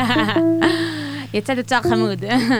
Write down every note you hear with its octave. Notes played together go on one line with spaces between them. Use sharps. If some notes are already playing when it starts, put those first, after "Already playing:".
Already playing: A2 E3
D#4
E4
B2 F4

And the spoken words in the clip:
יצא תוצר חמוד.